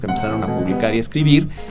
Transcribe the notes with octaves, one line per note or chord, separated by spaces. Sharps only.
C3 F#5
E3 A3 C4
B2
G3 B3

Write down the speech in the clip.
que empezaron a publicar y a escribir